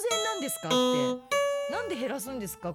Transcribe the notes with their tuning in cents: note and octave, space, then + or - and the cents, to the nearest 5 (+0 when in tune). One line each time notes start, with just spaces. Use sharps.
E5 -10
B3 +30
C#5 +40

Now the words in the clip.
円なんですか？って。なんで減らすんですか？